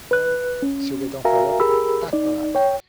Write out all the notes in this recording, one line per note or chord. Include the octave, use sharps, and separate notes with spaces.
B4 F#6
C#4
F#4 A#4 E5 F5 G#5 A#5
G4 G#4 A#4 B5 E6
D#4 D5
C#5 G5